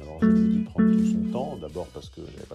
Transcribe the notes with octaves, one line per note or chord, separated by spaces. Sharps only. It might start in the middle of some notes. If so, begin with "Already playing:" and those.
F#3 A3
F#3 A3